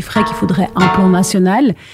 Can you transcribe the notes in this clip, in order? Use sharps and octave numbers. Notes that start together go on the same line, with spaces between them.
A3 A#3
F#3 A3 F5 F#5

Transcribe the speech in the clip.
ferait qu'il faudrait un plan national